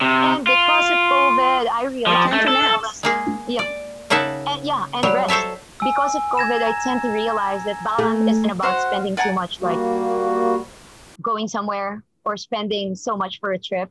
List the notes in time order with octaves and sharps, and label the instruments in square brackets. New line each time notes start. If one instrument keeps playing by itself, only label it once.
[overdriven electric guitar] C3
F4
F3
A3
A4
[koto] G#3 A#3 G#4
D5
C#3 A#3 D#4 E5 F#5 A5
F#3 G3
A4 C5 C#5 E5 A5
[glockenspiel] G#5 E6
G#6 A#6 E7
A#5
[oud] A3
[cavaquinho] F#4 C5 F5 F#5
D5 F#5 G#5 A#5
[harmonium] G3 A#3 F#4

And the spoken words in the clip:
And because of COVID, I realized time for naps. Yep. And yeah, and rest. Because of COVID, I tend to realize that balance isn't about spending too much like going somewhere or spending so much for a trip.